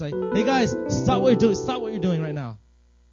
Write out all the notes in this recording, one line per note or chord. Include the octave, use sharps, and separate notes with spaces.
F#3 B4
A4
B3 E4 B4
C5
F#3 B4
B3 E4
C3 D4
E4
G3 D4 F#4
G4
C3 A4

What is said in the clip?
like, "Hey guys, stop what you're doing! Stop what you're doing right now.